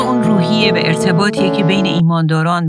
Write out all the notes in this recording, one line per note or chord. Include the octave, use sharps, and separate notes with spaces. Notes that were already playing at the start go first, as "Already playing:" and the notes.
Already playing: B2 A3
E3
A3
A3
D3 C#4
E4